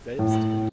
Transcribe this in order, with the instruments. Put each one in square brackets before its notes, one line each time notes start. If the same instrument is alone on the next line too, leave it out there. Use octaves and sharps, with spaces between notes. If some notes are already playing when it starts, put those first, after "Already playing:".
[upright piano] A2